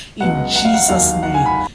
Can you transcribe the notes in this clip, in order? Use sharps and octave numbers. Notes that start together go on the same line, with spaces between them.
C#2 B2 F#3 F#5
F#5
F5
F#5
D#2 D#3 F#3 F5
F#5
G#5
B5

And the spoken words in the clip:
In Jesus' name.